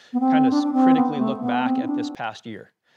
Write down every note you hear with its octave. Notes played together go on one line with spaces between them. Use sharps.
B3
C4
D4
D4
C4
B3
A3
B3
C4
E4
D4